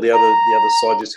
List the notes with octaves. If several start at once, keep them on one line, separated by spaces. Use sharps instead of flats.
A#5